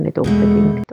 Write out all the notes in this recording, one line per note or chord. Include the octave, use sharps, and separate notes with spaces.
E2 B2 G#3 A3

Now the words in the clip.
nicht unbedingt.